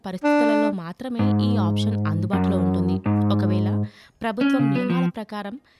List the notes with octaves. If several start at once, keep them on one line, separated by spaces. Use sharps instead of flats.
D4
G#2
F#2
G#2
C#4
C#3
B3
F3